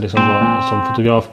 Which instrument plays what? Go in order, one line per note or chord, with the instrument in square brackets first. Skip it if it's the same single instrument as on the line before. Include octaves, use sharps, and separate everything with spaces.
[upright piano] A#2 [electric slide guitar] C4
[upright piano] A#2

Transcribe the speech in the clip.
liksom vara, som fotograf